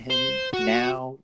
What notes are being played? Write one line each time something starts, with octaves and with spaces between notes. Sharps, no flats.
C5
F#4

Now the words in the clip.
him now.